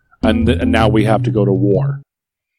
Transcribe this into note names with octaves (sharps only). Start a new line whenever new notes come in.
E2 B3
E2
E2 C4
B2
B2 C#4
B2
B2
B2
C#3